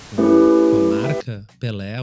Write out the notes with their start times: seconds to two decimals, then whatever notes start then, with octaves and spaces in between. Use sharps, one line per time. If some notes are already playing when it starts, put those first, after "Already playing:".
0.18 A3 C#4 E4 G4 B4
1.02 G4 B4 E5 G5